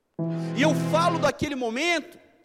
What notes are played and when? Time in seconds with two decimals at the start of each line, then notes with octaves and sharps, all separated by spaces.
0.18 B2 E3 G#3 C4
0.62 E3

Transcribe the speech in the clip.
E eu falo daquele momento